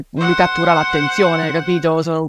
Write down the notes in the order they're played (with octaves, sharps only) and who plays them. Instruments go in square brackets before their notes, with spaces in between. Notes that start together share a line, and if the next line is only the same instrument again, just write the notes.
[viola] C5 F#5